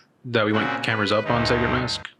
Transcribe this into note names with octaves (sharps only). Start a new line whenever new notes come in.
A#2 C#3 C4 F#4
B4
D2 G2 D#4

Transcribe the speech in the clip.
that we went cameras up on Sacred Mask.